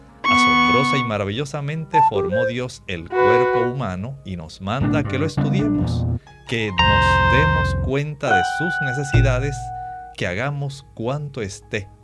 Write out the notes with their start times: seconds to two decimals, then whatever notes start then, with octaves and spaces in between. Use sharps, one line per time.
0.25 B3 C#6
1.94 A5
2.15 G4
2.31 C5
3.12 F#4 B4
4.81 B1 A2 D#3 D4
5.04 G2
5.37 C#3 G3 G#3 B3
5.59 A#1 D4
5.81 E2 A#2
6.79 C2 F2 C5 A#5
8.27 F#5 G5
9.12 G#1 A#2 E7